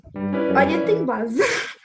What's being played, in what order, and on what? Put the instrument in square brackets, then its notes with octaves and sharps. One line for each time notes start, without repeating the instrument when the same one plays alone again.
[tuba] G2 [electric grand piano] G3
[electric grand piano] C#4 E4 B4 D5
[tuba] F#2 [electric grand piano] G3
[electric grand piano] C#4 E4 B4 D5
E3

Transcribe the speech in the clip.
Olha, tem base.